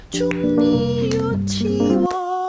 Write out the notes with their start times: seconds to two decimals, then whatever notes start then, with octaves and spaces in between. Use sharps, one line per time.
0.14 F3 D4 G4
0.18 F2
0.44 A#3 D4
0.58 A#3 D4
0.72 F2 C3 G3 A#3
1.02 C4
1.31 G2 G3
1.60 A#3
1.69 C4
1.80 A#3 D4
1.89 G3 C4 F4